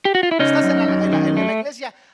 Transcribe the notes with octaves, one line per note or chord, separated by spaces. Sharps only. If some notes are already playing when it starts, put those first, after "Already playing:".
G4
F#4
F4
E4
C#3 C#4 D#4
F#2
F#2
D#3
A3